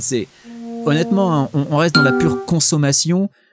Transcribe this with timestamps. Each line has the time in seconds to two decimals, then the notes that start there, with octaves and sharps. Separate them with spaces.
0.46 A#3
1.95 B3 G4 F6